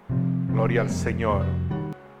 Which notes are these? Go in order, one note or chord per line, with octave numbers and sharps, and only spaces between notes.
C3 F3 C4
C3 F3 C4
F2 C3 G3 A#3
F2 C3 G3 A#3
D#3 G3